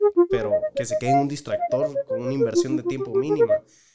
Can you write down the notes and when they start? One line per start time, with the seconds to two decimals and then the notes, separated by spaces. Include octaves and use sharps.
0.01 G#4
0.16 F4
0.31 G4
0.40 G#4
0.50 D#5
0.61 D#5
0.76 C#5
0.90 D#5
1.04 F5
1.49 D#5
1.59 F5
1.70 D#5
1.80 D#5
1.94 C#5
2.09 C5
2.24 C5
2.39 A#4
2.54 F4
2.69 D#4
2.84 F4
2.98 G4
3.13 G4
3.27 G#4
3.38 A#4
3.48 D#5